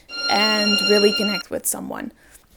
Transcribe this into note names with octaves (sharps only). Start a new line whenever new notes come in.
F6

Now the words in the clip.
and really connect with someone.